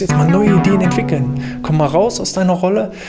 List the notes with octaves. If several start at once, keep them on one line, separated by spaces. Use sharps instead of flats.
D3 B3
C#4
E3 B3
C#3
D3 A3
C#3 B3